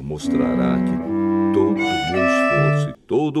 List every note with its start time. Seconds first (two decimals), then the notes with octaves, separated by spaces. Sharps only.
0.21 E2 C#4
0.52 F#3
1.04 G2 E4
1.78 F#5
2.14 C4 D5 E5
2.52 D3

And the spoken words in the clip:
mostrará que todo o meu esforço e todo